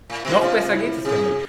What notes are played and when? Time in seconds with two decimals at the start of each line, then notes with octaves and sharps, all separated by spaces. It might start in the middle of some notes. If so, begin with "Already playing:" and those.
0.10 A2
0.25 B2
0.41 C3 F4
0.73 E4
1.05 C3 G#4